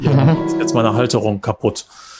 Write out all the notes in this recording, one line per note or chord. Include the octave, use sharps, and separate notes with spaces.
A2 C3 E4 F4 D5
D#3 F#3 G3 E4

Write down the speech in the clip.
Mhm. ist jetzt meine Halterung kaputt.